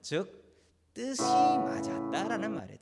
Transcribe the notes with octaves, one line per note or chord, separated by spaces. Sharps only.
A2 C#3 B4 F#5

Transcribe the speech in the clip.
즉 뜻이 맞았다라는 말이에요.